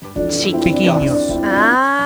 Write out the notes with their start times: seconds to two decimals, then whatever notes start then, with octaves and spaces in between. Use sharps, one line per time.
0.15 F2 E3 D4
0.34 D4
0.53 C4 E4
0.72 D4
0.91 D4
1.11 D4
1.30 C4 E4
1.49 D4 F4